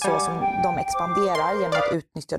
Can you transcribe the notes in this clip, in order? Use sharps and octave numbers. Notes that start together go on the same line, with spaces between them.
G3 F#5 G#5 D6
G5
C5 D6
A#4 C5 C6
B4 D5 F5 D#6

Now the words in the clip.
så som de expanderar genom att utnyttja